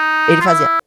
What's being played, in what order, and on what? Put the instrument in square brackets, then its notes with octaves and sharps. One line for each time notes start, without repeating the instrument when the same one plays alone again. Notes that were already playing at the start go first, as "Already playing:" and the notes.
Already playing: [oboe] D#4
F4
E4